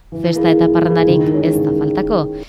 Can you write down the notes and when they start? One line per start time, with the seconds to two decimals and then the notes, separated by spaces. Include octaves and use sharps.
0.12 E3
0.35 A#3 E4 G#4
0.60 E3
0.84 A#3 E4 G#4
1.09 D#3
1.32 G#3 C#4 G#4
1.56 D#3